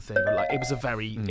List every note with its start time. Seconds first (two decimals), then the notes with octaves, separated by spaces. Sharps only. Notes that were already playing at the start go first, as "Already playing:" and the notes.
0.16 C#5
0.27 D#5
0.38 F5
0.50 F#5
0.62 F#5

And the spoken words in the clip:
thing, or like it was a very, Mm.